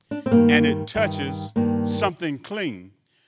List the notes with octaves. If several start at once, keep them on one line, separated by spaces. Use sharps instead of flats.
D4
C4
G2 D#3 A#3
G2 D#3
G2 D#3 A#3